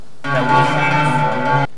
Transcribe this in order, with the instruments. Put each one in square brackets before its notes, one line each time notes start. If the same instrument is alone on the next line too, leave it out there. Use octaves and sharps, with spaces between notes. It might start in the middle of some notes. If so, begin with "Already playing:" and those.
[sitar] C#3
B2
C#3
D3
F3
D3
B2
A2
B2
C#3